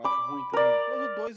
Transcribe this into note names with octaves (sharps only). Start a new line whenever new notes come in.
B5 D6
A#4 D5